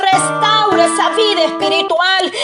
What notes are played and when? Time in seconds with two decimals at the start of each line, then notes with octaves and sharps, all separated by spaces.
0.12 D#3 D4 D6
0.72 A3 E4
1.62 G4